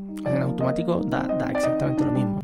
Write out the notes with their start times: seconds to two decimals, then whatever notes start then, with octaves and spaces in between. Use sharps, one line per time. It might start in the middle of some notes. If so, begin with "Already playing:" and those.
Already playing: G3
0.09 D#4
0.26 F3 D5
0.43 A#3
0.61 A#3 D#5
0.77 A#3
0.95 D#4
1.12 C4
1.29 D#4 D#5
1.46 C4
1.55 D5
1.63 D#3 D#5
1.81 D#3
1.98 D4
2.15 G3